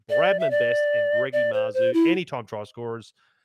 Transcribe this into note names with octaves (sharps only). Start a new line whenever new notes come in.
D5
E5
D5
D5
C5
C5
E4